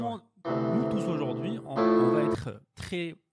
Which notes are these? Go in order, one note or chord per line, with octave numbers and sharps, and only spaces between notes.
D2 C3 E3
A1 A2 F3 A3 E4